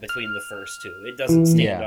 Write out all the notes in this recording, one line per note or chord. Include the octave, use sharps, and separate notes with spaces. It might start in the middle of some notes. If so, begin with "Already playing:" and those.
F6
E3